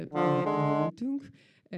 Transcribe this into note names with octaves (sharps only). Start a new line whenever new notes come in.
D3 F3
D3 G#3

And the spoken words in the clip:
le, leültünk,